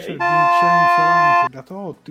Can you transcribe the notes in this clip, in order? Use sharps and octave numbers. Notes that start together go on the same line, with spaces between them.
F4 A5